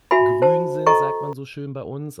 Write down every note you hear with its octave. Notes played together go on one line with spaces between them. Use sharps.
F#4 E5 G#5 B5
C5 A5
A4 D#5 A#5 C#6